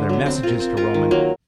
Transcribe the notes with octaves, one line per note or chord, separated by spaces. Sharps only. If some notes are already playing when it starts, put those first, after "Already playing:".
Already playing: D3 A3
F#3 B3
C4
F4 A#4
C4
F4 A#4
D#3
F#3 A#3